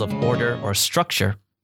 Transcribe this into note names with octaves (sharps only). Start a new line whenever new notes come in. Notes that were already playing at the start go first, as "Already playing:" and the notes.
Already playing: G#3
C#3
D#5
A#2 C#5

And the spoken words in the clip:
of order or structure.